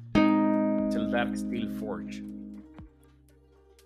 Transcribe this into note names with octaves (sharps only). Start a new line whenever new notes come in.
G#3 A3 C4 D#4